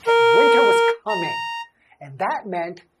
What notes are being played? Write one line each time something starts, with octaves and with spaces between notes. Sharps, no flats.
A#4
A#5